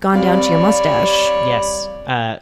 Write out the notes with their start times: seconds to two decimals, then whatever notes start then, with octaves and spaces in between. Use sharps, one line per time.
0.13 G3 C4 C#5 D5 F5 B5